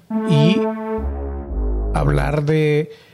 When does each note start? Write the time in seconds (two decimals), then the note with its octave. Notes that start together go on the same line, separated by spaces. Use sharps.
0.10 A3
0.98 C#2
1.49 G#1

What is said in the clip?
y hablar de